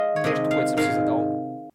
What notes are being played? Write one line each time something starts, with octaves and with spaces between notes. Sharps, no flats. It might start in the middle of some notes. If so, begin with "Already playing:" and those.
Already playing: G#3 D#5 F5
C#5
C3 D#3 G#3 D#5
F5
G#2 D#3 G#3 F5